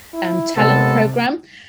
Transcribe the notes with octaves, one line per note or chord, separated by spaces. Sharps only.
E4
D#2 C3 G#3 B3 A4